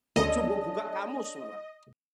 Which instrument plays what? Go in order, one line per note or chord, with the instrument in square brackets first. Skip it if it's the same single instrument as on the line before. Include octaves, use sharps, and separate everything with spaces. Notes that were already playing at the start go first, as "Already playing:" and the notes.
[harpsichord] D2 [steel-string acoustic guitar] C#4 D4 A4 [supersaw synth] D#5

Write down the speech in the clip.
Oh coba buka kamus malah.